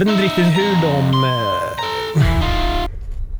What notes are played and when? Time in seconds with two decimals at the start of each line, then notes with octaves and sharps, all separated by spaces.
0.08 D#4 E5
0.56 F2 A#5
1.13 C6
1.79 A4 A#5
2.20 E3
2.41 D#4 F4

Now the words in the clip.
vet inte riktigt hur de eh,